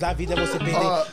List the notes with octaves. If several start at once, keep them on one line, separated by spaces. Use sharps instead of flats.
A#1
C#4 G4 F6
D3 G#3 F#4